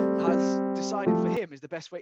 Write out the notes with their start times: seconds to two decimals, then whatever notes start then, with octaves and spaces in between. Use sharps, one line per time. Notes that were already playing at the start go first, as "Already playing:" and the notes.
Already playing: G3 A3 C4
0.27 G3 C4
1.06 F3 A3